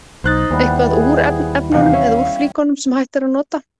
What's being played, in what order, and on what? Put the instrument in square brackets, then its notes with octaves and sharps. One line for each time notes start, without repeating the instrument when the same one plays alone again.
[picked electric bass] B1 [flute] D#4 [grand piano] C5 F#6 A6
[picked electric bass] D#2 [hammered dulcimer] E3 G3 B3
[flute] G#4
[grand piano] E2 C3 [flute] F5
[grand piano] C#4 E5